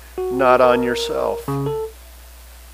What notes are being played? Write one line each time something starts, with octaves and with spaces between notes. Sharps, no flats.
F#4
A#4
C#3
A4